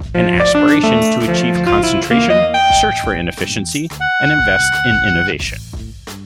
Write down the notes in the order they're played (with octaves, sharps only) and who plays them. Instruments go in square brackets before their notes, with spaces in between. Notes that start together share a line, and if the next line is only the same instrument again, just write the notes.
[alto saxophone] F3
D5
D4
A3
F3
F4
E4
A#3
D#5
G5
[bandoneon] F#5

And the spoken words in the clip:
and aspiration to achieve concentration, search for inefficiency, and invest in innovation.